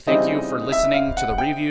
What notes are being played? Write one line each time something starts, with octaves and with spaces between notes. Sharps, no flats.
C#3 E3 G3 C4 D#4 D#5
E5
F5
F#5
G5